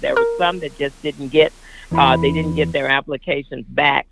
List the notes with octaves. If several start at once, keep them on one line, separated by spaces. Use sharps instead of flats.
A#4
E2 E4 B5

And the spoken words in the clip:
There were some that just didn't get, uh, they didn't get their applications back.